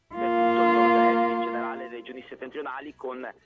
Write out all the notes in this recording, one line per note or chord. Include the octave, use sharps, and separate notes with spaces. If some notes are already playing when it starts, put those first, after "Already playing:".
A#3 F4